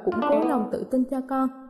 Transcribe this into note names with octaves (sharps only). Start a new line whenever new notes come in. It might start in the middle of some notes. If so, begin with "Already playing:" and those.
F4
D4
A3
B3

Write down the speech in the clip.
củng cố lòng tự tin cho con.